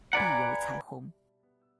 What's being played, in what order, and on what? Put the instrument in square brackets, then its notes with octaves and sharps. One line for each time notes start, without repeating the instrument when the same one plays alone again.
[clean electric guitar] B4 D5 F#5 [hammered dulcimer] G#5 A#5